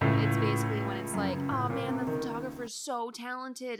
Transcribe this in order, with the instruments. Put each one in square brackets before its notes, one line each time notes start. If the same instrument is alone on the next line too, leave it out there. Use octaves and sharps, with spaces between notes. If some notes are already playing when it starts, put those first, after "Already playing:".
[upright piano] C#2 C#3 A3 [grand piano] A2
[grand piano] F#2
C#3
A2
A#2
C3
D#3